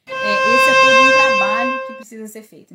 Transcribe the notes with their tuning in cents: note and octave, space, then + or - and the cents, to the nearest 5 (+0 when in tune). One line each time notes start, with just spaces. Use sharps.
C5 +15